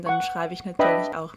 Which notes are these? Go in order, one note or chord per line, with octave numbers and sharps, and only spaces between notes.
F#5 C#6
D4 B4 D#5 E5 G5 B5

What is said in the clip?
dann schreibe ich natürlich auch